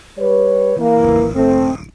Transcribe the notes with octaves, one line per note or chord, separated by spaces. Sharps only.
G3 B4 C#5
E3 A#3
A3 C4